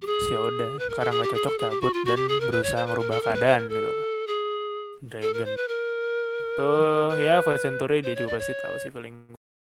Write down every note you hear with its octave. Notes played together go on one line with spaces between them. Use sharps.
G4
G#4
B4
A#4
A4
G#4
G4
G#4
A4
G#4
G4
F#4
F4
F#4
G4
G#4
A#4
B4
C#5
C5
B4
A#4
A4
A#4
B4
C5
A#4
A4
G#4
A4
A#4
C5
B4
A#4
B4
C5
C#5
D5
C#5